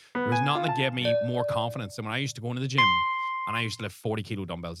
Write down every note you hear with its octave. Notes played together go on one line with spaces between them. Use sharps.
B3
G#5
F4
A5
D5
C6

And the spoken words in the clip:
there was nothing that gave me more confidence than when I used to go into the gym. And I used to lift 40 kilo dumbbells.